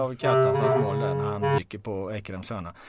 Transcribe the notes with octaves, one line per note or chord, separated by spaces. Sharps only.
C3
C#3
C3
C#3
C#3
C#3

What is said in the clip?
av Kjartanssons mål där när han dyker på Ekrems hörna.